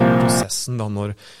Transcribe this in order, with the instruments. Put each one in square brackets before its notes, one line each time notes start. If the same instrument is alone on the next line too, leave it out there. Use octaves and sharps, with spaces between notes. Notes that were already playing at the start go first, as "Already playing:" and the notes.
Already playing: [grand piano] C2 A#2 F3 A#3 G6